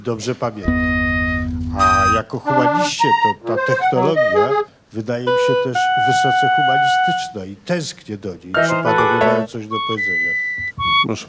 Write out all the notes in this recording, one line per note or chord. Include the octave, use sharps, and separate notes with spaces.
G1 E2 B3 D#5
G5 D#6
D4
A#5
A#2
C5
F#5
F#3
D#5
G#4
G#4
B4
F#5
E3 D#5 E5 F6 G6
D#4 C5
F#4 A4 B4
G#4 D6
A3 C#5 E5
C#6
B6
C#6